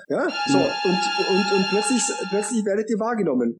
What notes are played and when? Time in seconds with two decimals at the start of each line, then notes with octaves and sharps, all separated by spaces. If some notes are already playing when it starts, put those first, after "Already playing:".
0.29 G#5 A5 F6